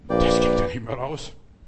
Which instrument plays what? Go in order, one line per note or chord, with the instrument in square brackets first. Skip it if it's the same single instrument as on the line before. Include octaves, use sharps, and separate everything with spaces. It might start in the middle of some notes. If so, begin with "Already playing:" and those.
[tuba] A#1 [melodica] A#3 D5 G5 [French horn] B4